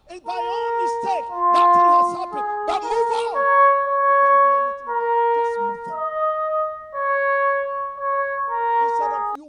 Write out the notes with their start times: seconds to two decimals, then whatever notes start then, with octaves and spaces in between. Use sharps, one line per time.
0.27 A#4
1.30 F4
2.33 G#4
2.84 A#4
3.35 C#5
3.87 C#5
4.90 A#4
5.93 D#5
6.95 C#5
7.98 C#5
8.50 A#4
9.01 G#4